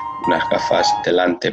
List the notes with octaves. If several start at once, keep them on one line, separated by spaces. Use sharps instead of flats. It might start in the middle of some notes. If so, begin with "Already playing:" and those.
Already playing: A#5 C6
A#5
A#5
A#5
G#5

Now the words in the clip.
unas gafas delante